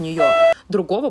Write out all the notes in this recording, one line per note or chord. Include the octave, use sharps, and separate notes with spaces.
E5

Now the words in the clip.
нее. Другого